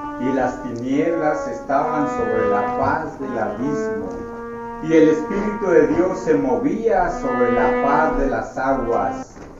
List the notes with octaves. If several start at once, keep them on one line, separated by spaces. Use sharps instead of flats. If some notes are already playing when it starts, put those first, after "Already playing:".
Already playing: D4
C#4
B3
G#3
A3
A#3
B3
C4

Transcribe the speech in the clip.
y las tinieblas estaban sobre la faz del abismo. Y el Espíritu de Dios se movía sobre la faz de las aguas.